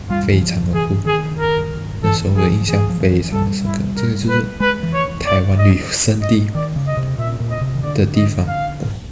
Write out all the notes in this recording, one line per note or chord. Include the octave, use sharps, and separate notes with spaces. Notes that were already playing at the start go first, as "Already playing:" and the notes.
G3 F4
E3
F3
E3 G#4
D#3 G#4
A#4
E3 A4
F3 G#4
F3
E3 G#4
F3
F3
E3
G3 A4
E4
A#4
B4
G#3 B4
E3
C#5
D5
D#5
D#5
D#3 D5
C#3
D#5
C3
A#2 E5
A#2
D#5
C3
D#3
D3 D5
D#5
F5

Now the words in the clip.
非常的酷，那时候我的印象非常的深刻，这个就是台湾旅游胜地。的地方，我、